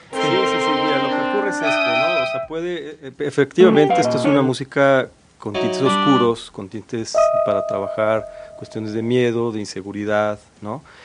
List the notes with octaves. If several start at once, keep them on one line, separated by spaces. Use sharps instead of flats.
C4 D#4 A4 A#4 C6
D4
E5 G5 D#6
F#3 A3
G4
F#2 B4 F5
A#2 D#5
D4 C#5
D3
F#3 D#4 E4
G3 D4 B5
D#5 E5 D#6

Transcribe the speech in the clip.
Sí, sí, sí. Mira, lo que ocurre es esto, ¿no? O sea, puede, e- e- efectivamente, esto es una música con tintes oscuros, con tintes para trabajar cuestiones de miedo, de inseguridad, ¿no?